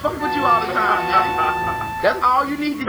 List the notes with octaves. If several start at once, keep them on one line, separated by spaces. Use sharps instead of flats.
B3 F4 F#4 A5
A5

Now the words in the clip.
fuck with you all the time, man. That's all you need to